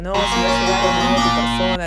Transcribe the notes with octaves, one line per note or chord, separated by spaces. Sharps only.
A#2 F#3
A#3
C#4
F#4
F#3
B3
D4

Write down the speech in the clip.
no, si va a llegar o no tu persona,